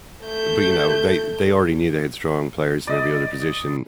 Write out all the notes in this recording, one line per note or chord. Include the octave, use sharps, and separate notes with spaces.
A3 G6
D5 D#5